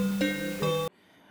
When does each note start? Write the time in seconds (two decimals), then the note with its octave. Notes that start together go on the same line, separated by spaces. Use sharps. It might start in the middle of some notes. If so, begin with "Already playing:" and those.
Already playing: G3 B4
0.21 D4 C5
0.62 D#3 B4